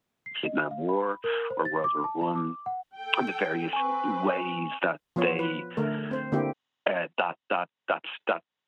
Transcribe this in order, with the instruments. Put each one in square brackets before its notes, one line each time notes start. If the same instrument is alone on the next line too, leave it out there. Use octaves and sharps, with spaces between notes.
[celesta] C7
D#5
F5
B5
A#4
C5
A6
D6
A5
A5
D6
F#5
[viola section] A4 G5
[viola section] C4 B4 [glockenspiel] G#5 C#6
[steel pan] F3 B3 F4 C#5
B4
D3 A3 A#4
C4 C5
D3 A#3 C4 E4 G4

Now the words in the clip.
Vietnam War or World War One, and the various ways that they uh, that that that that